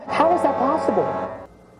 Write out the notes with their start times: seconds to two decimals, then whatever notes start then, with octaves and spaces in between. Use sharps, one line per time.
0.07 F#2 A2 G3 A3 C4 C#4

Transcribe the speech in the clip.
How is that possible?